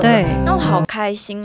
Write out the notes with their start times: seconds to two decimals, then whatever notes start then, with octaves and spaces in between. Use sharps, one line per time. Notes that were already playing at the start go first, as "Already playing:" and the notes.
Already playing: D#3
0.23 C2 C3 G3
0.62 D#3 E3